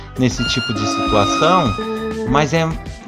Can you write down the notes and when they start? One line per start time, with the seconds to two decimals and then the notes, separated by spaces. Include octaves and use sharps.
0.39 F6
0.75 C#4 E4 F5 D#6
1.78 A3 A4